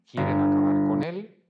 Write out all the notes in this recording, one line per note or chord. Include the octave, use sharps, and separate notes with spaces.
G1